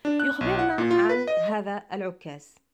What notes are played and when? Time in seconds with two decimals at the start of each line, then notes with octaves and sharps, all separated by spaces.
0.05 D4
0.20 F#6
0.41 B1
0.59 F#5
0.78 A#2
0.91 F4
1.09 B4
1.27 D#5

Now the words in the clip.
يخبرنا عن هذا العكاز.